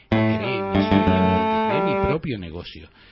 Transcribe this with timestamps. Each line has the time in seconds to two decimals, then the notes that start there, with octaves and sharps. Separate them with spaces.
0.12 A2 A3
0.44 G3
0.75 G2 A3
0.91 G2
1.07 F#2
1.70 G3